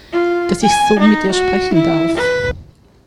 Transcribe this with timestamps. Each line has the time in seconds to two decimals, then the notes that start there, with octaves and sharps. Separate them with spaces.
0.12 F4
0.63 G#5
0.99 D#4
1.32 F#4
1.73 E4
2.17 B4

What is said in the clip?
dass ich so mit dir sprechen darf,